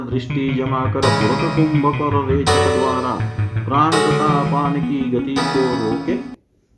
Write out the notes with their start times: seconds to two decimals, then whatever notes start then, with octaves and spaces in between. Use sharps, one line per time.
0.12 B2
0.30 D3
0.48 C#3
0.66 B2
0.85 G#2
1.03 A2 C#3 E3 G#3 C#4
1.20 B2
1.39 D3
1.57 D3
1.74 C#3
1.93 B2
2.11 G#2
2.30 E2
2.47 F#2 F#3 B3 D4 F#4 A4
3.19 A2
3.38 G#2
3.56 A2
3.73 B2
3.92 G#3 C#4 F#4 A4
4.10 D3
4.29 E3
4.46 E3
4.65 E3
4.83 B3
5.01 B3
5.19 C#4
5.36 C#3 E3 B3 C#4
5.55 C#4
5.73 C#4
5.91 C#4
6.09 B3